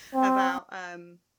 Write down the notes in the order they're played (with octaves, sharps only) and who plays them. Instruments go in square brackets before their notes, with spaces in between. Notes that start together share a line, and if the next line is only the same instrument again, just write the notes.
[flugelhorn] C4